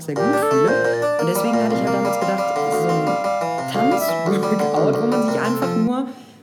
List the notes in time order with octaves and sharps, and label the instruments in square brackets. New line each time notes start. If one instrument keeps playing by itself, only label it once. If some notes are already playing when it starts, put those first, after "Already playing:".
[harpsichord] A#2 [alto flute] G4
[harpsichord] D4
[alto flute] A4
[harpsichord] A3
[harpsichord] A#2 [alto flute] C5
[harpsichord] A#2
[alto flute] D5
[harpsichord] D4
A#3
G3
[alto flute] F5
[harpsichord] A#2
[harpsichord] C2 [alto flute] F5
[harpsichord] A#3
G3
C4
G3
D3
D2
C4
G3
G3
E3
C3
[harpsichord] D2 [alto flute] F5
[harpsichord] G3
[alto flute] E5
[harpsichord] E3
D2
G3
D3
D2
D2
G3
[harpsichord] C3 [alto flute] A#4
[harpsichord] C4
[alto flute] A4
[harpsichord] F3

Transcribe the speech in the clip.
sehr gut fühle. Und deswegen hatte ich halt damals gedacht, so ein Tanzworkout, wo man sich einfach nur